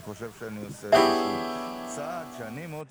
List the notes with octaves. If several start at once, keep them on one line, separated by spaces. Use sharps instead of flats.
B3 D4 E4 G4 G#4 C#5 E5